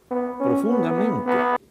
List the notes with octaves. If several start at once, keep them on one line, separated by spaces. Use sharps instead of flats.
B3
C#4
B3
B3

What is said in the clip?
profundamente